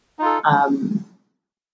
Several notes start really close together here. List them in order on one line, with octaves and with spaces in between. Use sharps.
D#4 F4 A4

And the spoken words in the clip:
um,